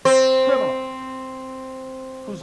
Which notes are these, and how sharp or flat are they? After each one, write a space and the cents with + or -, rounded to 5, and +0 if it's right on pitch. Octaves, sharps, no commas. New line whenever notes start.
C4 +0 C5 +0